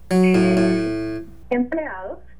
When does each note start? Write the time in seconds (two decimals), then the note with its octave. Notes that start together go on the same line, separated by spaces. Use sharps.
0.11 F#3
0.35 A2
0.57 A2